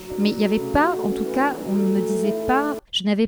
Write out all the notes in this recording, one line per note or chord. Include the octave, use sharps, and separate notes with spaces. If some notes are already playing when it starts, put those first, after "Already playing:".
Already playing: F#3
D4
F#3
A3
C#3
F#4
A3
C#4
E3
D4
F#3
A3
A2
A3
E4
A4
A3